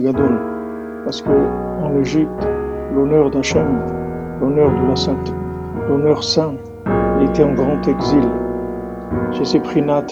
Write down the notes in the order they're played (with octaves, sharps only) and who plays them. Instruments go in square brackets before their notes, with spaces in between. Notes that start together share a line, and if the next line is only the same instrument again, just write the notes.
[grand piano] D#2 D#3 A#3 E4 G#4
B1 B2 G#3 C#4 G#4
C#2 B2 G#3 D#4 G#4
E1 E2 B2 A#3 C#4
E2 C#3 F#3
G#2 D#3 A#3
B1 A#2 G#3 C#4 G#4
B1 A#2 F#3 B3 E4
D#2 D#3 F#3 B3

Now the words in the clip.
gadol. Parce que en Égypte, l'honneur d'Hachem, l'honneur de la sainte, l'honneur saint, il était en grand exil. Chez Prinat